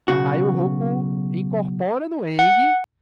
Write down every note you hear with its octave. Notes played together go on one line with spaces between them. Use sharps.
B1 C#3 F#4
F#5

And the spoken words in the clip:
Aí o Roku incorpora no Eng